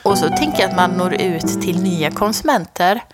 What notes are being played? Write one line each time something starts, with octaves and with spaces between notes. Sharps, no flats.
B2 G3 G5
F#5
E5
B2 G3
A2 G3